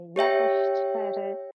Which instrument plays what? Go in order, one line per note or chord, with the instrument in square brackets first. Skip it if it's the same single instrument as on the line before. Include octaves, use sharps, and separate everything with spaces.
[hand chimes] G4 C#5 E5 G5